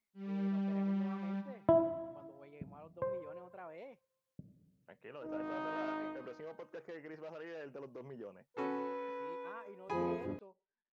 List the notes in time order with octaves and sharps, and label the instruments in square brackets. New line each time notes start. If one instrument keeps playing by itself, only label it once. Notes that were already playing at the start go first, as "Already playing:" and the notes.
[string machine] G3
[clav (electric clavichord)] E4
C5
[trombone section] G#1 D#4
[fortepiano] C#4 F#4 A4 [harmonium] B4
[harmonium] F2 F3 [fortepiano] G#4 G#5 B5
[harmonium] E2 G2 B2